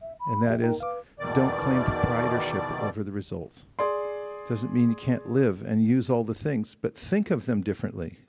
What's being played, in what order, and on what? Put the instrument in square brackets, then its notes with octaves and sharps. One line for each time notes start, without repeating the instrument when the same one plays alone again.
[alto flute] E5
B5
[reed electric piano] F2 G4 [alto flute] E5
[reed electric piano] A#3 D#4 A#4 [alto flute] G5
[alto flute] B4 [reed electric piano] F5 D6
[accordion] E2 B2 D#3 D5
[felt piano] G#4 D5 C6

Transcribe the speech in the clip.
and that is don't claim proprietorship over the result doesn't mean you can't live and use all the things but think of them differently